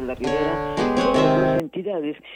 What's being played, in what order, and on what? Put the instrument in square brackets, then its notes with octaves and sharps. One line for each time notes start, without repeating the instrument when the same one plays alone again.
[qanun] D3 C#5
G#3 B3 G4 G#4
C4 C#5 F#5 G#5
C3 D#3 E5